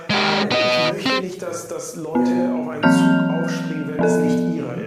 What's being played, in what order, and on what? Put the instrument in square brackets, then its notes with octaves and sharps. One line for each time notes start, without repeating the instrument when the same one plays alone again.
[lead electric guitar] G#3 G4
B3 D#5
C4 C5
[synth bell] B3
E3 F#3 C4 F6 G6 F7
F3 B3 A4